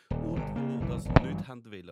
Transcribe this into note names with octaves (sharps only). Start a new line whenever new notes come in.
D#1
G1 B2
C#3 A#3
F#1 B1 E3
D#1 G#1
A1 G2 E3 F#3